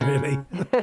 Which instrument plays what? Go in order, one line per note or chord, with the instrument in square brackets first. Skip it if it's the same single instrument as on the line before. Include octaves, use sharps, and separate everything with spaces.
[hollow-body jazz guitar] C#3